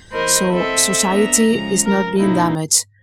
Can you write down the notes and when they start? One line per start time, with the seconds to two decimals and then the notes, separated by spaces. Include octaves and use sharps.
0.12 E2 A#4 C5 D#5 B5
0.54 C4 A4 D#5 E5
1.08 B3 D4 A#5
1.47 C#3 F3 G#3
1.86 A#4
2.18 A#2 C#3 A#3 D#4 E4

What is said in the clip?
So society is not being damaged.